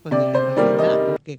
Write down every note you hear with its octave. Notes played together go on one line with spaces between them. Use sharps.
C3 D5
C5
D#3 G3 A#3 D5
D#5